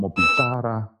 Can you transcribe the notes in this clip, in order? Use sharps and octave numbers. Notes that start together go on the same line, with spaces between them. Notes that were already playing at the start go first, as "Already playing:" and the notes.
E6